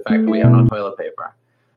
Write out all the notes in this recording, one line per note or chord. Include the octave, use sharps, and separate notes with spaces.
A3
E4
B2